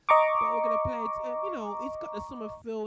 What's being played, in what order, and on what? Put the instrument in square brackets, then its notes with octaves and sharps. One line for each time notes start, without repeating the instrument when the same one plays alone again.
[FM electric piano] D#5 A#5 C#6 D6